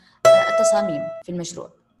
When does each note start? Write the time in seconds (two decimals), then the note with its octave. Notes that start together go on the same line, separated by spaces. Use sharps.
0.25 E5